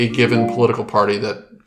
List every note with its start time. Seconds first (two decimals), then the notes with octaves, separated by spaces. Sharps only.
0.10 D4 F4
0.34 G3 D5 F5